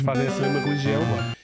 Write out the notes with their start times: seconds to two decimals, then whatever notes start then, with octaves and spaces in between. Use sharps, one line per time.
0.15 B3
0.28 G3
0.43 G5
0.67 A6
0.85 A2
1.01 A#2
1.19 F6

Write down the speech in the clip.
fazem dessa mesma religião. Uhum. Claro.